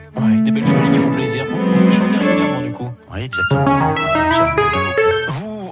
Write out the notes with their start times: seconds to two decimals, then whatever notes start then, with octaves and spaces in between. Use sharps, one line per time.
0.17 A3
0.62 C#3 E3 G3 A#3 B3 C#4
1.12 A4
1.48 F#3 G#3 B3 C4
2.21 D4 A4 C#5
3.33 F6
3.51 C#3
3.66 C#4
3.81 D#3
3.96 E5
4.15 D#4
4.31 E4
4.45 D7
4.58 G#4
4.73 C#5
4.98 A4
5.11 G6